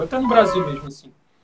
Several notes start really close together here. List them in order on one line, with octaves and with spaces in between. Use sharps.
B5 C6 E6 D5 C#5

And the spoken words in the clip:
Até no Brasil mesmo, assim.